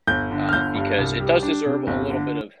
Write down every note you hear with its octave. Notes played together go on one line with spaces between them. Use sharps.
G1 G6
D3
F6
G1 G6
G2
C2
G3
D4
C3
G1
D3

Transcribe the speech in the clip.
uh, because it does deserve a little bit of